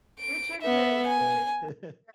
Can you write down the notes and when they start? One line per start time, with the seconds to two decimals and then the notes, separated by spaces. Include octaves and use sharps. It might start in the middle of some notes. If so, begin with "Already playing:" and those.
0.20 D7
0.62 B3 E5
1.07 G#5